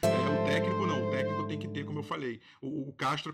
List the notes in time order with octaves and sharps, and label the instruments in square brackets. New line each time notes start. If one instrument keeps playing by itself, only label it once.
[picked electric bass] G#2 F3 G3 [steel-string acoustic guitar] D3 A4 E5 [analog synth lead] C5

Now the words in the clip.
É, o técnico não, o técnico tem que ter, como eu falei, o, o Castro